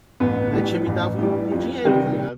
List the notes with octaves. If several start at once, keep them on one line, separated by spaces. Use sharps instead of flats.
A1 B3
A2 E3 G3
A1
A2 E3 G3
F2
C3 D#3 G3